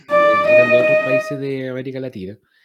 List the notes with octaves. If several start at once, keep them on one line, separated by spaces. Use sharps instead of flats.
D5
D#5
D#5